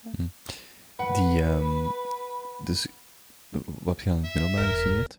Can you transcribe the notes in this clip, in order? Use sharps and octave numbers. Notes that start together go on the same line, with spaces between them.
B4 F#5
E5
E1 E2 A#4